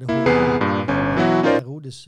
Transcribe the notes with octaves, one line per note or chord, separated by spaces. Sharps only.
A#3 E4
E2 C3 B3 G#4 B4 C7
G2 A#2
G1 C#4
E3 F#3 B3 E4 F#4
C#4 D#4 F4 A#4 C5 D5